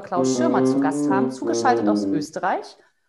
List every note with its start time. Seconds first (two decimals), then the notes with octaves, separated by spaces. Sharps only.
0.16 C3
0.35 B2
0.53 C3
0.71 C#3
0.90 D3
1.08 C3
1.44 A#2
1.62 A#2
1.80 G#2
1.99 G2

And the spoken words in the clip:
Klaus Schirmer zu Gast haben, zugeschaltet aus Österreich.